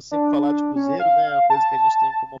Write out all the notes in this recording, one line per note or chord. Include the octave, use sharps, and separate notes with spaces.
D4
C#4
F5
A5